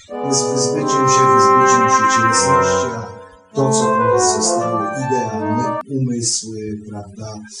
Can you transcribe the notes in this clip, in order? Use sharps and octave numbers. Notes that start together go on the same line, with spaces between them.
G#3 B3 D5
G3 C4
F#2 A#4 B4
A3
C5
B4
F#4
A3
F3
D5
G5
A5
A3
D#4
D5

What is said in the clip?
Jest wyzbyciem się, wyzbyciem się cielesności, a to, co po nas zostaje, idea, my, umysły, prawda,